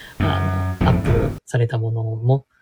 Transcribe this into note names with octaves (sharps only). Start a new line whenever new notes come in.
F#2
G#1 F2 A2
D1 G#1 G2